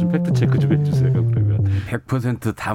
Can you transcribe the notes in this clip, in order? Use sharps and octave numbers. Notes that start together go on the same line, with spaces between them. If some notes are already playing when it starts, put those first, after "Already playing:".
Already playing: F3
B2
C3
C#3
D3
C3
A#2
G#2
G2